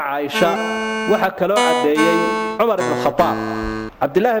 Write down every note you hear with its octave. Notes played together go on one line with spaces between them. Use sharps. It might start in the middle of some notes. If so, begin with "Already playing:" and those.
A3
G3
A3
B3
A3
B2
A2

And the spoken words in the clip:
caaisha waxaa kaloo caddeeyey cumar ibnu khaaab cabdilaahi